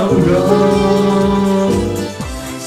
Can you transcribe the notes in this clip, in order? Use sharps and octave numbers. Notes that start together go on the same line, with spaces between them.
F2 C#3 F3 A#4
G#4
G#4
G2 F3 A#3